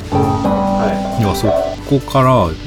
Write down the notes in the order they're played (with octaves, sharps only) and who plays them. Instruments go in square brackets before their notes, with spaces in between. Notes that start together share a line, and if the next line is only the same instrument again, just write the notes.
[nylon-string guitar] A2 C#3 A5 [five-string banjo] A4 G5
[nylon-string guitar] G3 C4 [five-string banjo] B3 G#5 B5
[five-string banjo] F5
G4
D5 E5 F#5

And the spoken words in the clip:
だはいけどい。やそこから